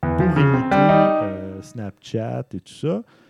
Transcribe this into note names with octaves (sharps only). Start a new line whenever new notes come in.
E2
F3
C#3
C4
G3
D#4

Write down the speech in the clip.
pour imiter euh, Snapchat et tout ça.